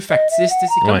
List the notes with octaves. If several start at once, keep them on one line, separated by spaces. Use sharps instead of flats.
D#5
E5
F#5
A#5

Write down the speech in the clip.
factice. tu sais. C'est comme Ouais.